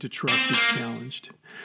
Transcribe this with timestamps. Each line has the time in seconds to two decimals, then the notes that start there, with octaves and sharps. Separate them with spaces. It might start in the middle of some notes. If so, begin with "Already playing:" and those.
0.29 A#3
0.33 C4
0.54 A#3